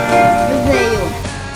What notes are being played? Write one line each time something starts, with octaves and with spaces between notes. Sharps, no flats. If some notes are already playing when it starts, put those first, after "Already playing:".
Already playing: A#2 G3 D4
F4
G4 A#4